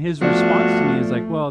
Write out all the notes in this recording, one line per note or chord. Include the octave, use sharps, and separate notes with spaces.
G2 F3 A3 B3 D4 F#4 D5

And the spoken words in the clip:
his response to me is like, Well,